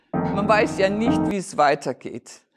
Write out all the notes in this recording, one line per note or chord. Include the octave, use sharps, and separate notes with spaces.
G1 F2 D#3 A3 D#4
G1 F2 D#3 A3 D#4